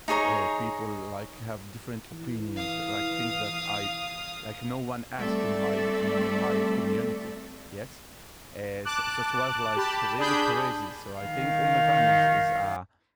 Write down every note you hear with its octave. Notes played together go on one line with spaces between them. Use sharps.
D#4 G#4 C#5 A#5
E3
F5 D#6
G3 A3 C4 A4 D5 E5
A5 D6 F#6
G4 A5 B5
D4 G#4 B5 G6
D#3 F5